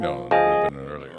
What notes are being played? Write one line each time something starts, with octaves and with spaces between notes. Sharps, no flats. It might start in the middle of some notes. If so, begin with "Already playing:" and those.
Already playing: F3
F3 G#4 D#5 G#5